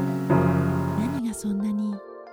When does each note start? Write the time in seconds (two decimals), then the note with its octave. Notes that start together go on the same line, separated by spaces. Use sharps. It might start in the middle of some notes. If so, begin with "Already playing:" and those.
Already playing: C#3 F#3 C4
0.30 F#1 F#2 C#3 F3